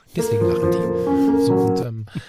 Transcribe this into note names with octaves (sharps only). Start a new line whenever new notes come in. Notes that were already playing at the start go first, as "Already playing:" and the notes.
A#3
F3
F3
A#3
C#4
A#3
F#3